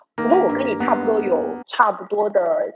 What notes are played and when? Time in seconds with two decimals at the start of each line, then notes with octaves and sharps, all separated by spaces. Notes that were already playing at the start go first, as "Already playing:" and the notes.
0.18 D#3 A#3
0.49 G2
0.80 A#3 B3